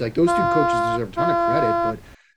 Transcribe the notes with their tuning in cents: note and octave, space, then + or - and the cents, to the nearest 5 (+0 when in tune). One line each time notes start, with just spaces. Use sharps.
F4 -15
F4 -35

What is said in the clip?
Like those two coaches deserve a ton of credit, but